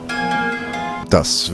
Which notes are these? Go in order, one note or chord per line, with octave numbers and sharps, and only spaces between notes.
A#3 G#5
A#3
G#4
F4